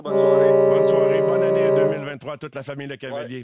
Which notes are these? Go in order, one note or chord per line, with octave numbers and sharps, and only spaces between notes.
C#3 G3 G#3